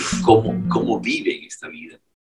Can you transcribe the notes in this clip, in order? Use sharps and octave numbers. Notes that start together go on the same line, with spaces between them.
F#3 A#3
A2
F#3 A#3
F3
A#3 C#4